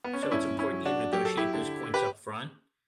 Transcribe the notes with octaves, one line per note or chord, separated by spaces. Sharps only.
B3
C#4
D4
G2 C#4 E4
C#4 E4
F#3
D4 F#4
F#3 G4
A4
E4 G4
D3
G4 B4